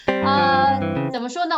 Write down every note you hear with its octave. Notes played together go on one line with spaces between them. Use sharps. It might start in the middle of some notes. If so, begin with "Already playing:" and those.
G3 C4
G2
F3
G2
G2
E3
C#3